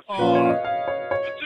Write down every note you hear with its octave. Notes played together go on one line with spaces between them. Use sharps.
A#2 F3 A#3 C#4 F4 B4
C#5
F5
D#5
F5
C#5
C#5